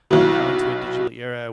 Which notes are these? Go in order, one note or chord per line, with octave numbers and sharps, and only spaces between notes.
B1 B2 E4